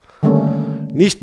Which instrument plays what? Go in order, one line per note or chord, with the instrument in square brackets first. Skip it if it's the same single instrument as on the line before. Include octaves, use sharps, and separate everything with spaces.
[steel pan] D3 D#3 G3 A3 A#3 C#4